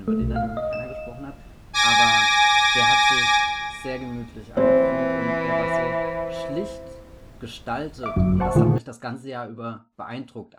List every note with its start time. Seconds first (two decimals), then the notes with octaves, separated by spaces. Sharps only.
0.08 A3
0.21 B1
0.36 F5
0.57 D#5
0.73 E7
1.73 G#5 D6 A#6
4.57 E3 C4
8.03 E5 D6
8.16 G1 F#2 F#3
8.40 C5 F#5 A5 C#6
8.55 A#2 D3 D#3 A3 F4 G#4